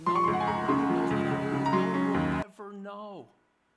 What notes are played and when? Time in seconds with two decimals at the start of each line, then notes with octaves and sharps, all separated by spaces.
0.06 F3 C6
0.15 C#6
0.24 C#2 C6
0.33 F#5
0.40 G#5
0.47 C#2 A#5
0.68 C#3 C6
0.89 F3
1.11 C#2
1.31 C#2
1.52 C#3
1.66 A#5
1.73 F#3 C6
1.94 C#4
2.14 D#2